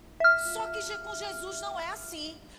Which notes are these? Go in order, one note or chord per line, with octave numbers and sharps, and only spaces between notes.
E5 F6